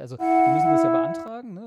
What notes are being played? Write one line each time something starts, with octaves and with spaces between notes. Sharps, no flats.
E4 F#5
E4